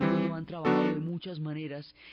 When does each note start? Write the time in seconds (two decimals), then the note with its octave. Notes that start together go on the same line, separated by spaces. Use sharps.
0.01 E3 G3 C4
0.65 F#3 B3 D4 F#4 A4